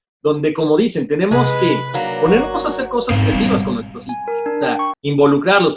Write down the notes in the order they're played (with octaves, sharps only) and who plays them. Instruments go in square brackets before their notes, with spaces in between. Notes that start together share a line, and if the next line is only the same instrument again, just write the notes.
[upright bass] C3 E4 [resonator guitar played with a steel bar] G#3 [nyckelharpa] B4 B5
[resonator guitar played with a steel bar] F#3 A#3 D4
[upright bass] G1 [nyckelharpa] F#4
[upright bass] G#2 [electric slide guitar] B2 C4 F5
[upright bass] G3 G#3
[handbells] G#5
A#4
D4
G5
C#6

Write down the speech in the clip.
donde como dicen, tenemos que ponernos a hacer cosas creativas con nuestros hijos, o sea, involucrarlos.